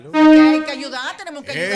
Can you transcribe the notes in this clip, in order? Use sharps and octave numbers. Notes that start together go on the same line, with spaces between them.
D#4